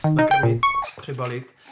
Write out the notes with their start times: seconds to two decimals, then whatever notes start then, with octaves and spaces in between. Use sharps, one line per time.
0.04 D#3
0.19 D#4
0.31 G5
0.43 A#2
0.63 C#6